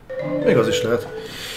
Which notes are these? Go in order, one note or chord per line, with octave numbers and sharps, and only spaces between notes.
C5
D3 F3 B3 D4 D5
B4
A4
B4
A4
A4